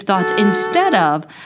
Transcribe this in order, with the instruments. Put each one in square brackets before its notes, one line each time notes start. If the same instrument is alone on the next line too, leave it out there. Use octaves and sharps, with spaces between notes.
[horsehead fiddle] F#4 A4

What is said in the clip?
thoughts instead of